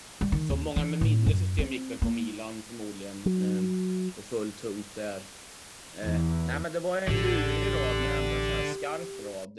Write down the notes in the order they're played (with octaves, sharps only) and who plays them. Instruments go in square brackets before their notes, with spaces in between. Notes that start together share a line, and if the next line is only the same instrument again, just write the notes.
[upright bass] G3
D#3
D#2
E3
A2
F#2
C4
A#3
[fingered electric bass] F#3
[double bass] E2 E3
[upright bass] A1 [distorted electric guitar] D3 [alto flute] G4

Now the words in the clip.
Som många med mindre system gick väl på Milan förmodligen eh, och föll tungt där. Eh, nej, men det var en lurig rad, men ändå en sån här skarp rad.